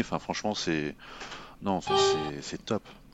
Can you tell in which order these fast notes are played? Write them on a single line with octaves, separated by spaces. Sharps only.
G#5 G4 G5 A#5 D#5